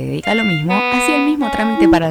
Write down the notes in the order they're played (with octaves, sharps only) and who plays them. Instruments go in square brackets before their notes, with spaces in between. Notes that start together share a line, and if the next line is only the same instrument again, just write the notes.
[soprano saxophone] F5
B3
C#4
[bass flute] E4